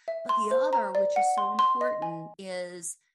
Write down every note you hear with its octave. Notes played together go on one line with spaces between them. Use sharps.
E5
C6
C5
A#5
D5
F#5
C6
C6
D#5
G#5